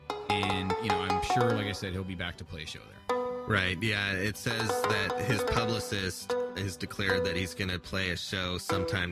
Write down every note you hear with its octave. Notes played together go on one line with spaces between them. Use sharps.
G#4
G#4
F#4
G#4
A4
G#4
G#4
F#4
B3
C#4
B3
G#3
A3
B3
G#3
A3
B3
C#4
B3
A3
B3
B3
B3
E3